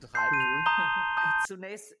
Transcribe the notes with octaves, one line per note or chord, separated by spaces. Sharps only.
A5 C6 G6 C7
D#7
F7
A#5 D#6 G6 G7
A5 D#6 G6